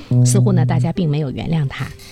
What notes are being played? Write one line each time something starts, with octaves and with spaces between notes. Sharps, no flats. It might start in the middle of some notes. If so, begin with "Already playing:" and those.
B2